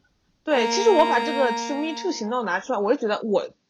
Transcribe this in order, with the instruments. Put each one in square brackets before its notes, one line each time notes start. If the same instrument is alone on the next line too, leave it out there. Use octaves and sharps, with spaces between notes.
[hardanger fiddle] A#3 A#5